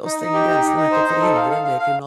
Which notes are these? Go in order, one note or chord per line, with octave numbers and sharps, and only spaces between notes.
D#4
D#4
G4
D#4
D#4
D#4
C5
D#4
A4
F5
F5
F5
F5